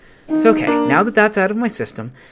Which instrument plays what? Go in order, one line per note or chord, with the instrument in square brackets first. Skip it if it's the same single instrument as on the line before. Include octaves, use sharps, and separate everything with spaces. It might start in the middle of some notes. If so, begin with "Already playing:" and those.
[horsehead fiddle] D#4
[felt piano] A#3 D4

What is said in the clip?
So, okay, now that that's out of my system,